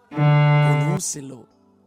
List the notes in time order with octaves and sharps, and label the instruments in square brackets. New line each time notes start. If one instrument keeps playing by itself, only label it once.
[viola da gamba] D3